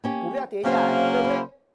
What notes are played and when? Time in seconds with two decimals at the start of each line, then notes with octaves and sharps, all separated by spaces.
0.04 A#3 C#4 G4
0.63 C#3 F#3 A#3 C4 C5
1.23 E4 C5